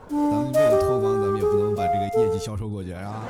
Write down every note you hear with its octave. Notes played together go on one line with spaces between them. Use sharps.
D4
D#5
G4
G4
G#4
F5
A4